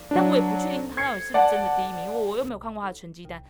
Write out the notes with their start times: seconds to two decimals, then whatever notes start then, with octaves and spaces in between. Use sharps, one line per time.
0.11 F#3 D4
0.97 G#6 C7 C#7
1.34 D5 F#5 A5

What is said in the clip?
但我也不确定他到底是不是真的第一名，因为我又没有看过他的成绩单。